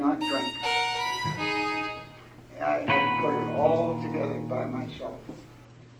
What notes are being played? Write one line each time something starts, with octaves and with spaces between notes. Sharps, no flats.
A#5
A#4 F#5
B5
D#4 G#4
A#2 D#3 B4 C5 F#5 B5